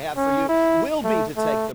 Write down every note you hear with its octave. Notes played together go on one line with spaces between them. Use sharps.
C#4
E4
A3
A3